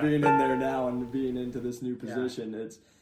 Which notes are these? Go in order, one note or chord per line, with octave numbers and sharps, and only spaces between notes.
A#4 A5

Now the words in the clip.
being in there now and being into this new position, it's